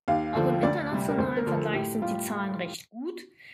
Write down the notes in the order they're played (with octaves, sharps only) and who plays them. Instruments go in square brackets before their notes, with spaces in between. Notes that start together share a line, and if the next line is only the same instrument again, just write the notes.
[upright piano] D#2 F5
D3 F3
D2 D5
C3 G3
A#4
D2 C5
A#4
D3 F3
A4
A2 G4
G3 F4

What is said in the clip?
Auch im internationalen Vergleich sind die Zahlen recht gut.